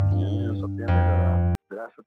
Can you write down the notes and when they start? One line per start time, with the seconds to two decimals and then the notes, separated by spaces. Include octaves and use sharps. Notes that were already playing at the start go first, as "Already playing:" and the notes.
Already playing: G2
0.88 F2